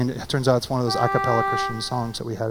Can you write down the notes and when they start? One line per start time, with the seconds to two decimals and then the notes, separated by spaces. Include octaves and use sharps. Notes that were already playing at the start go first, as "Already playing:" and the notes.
0.88 G4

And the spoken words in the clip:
And it turns out it's one of those a cappella Christian songs that we had